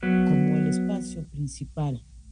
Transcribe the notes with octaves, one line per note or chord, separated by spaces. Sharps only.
F#3 B3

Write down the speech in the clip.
como el espacio principal